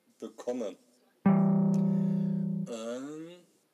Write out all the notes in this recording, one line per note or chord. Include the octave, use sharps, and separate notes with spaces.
E3 G3